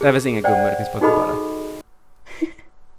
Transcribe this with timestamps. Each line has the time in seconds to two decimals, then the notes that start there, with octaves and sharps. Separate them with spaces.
0.01 G#4
0.44 C5 D5 F#5 G5
1.01 D#4 F#4 G#4 A4 D#5 B5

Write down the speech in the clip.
Där finns inga gummor, det finns bara gubbar där.